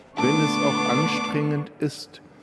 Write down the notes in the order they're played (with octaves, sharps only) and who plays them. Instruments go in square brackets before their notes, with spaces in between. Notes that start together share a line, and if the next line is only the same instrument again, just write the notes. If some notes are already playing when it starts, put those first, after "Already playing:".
[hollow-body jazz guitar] A#2 D3 A5 [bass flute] A3 [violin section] B3 D4 C#6 [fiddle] D6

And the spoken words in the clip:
wenn es auch anstrengend ist,